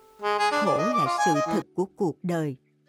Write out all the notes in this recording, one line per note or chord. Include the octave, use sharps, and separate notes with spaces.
G#3
G#4
D4
D5
D#5
D6
F4
G#5
D#5
E3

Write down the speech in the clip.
Khổ là sự thật của cuộc đời.